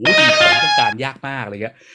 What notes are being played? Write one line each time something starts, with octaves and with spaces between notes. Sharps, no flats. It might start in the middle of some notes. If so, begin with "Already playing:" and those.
D#5
D#4
D#5
F4
G#5